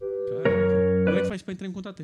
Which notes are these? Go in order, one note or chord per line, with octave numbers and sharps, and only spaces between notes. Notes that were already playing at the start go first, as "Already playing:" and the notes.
Already playing: G4 B4
F#2 E3 A#4 C#5
B4 D5